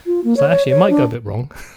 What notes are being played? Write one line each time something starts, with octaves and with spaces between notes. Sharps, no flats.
F4
A#3
C#5
C#5
C#5
D4